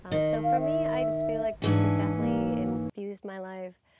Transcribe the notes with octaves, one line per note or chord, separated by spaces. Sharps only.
D#3 D#5
F5
E5
G#2 E3 C#4 D4
A#3